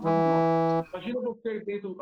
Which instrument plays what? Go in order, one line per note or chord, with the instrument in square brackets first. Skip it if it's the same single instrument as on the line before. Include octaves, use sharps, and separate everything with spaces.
[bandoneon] E3